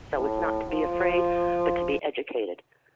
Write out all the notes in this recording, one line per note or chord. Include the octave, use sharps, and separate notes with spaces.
A2
F3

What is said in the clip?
So it's not to be afraid, but to be educated.